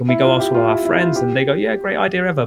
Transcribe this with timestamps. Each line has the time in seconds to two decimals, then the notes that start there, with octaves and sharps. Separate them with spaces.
0.09 E4
0.24 F4
0.40 G4
0.54 F4
0.70 E4
0.85 E4
1.01 F4
1.16 G4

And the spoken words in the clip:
And we go ask all of our friends and they go, yeah, great idea ever.